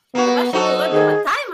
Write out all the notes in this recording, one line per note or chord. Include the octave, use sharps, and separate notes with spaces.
A#3 B3 F#4
F#3 D#4 F#4 A4 C5 D#5
D#3 G#4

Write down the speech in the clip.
ומה שקורה ב-200